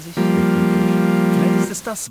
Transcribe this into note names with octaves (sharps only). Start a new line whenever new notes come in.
F3 G3 A#3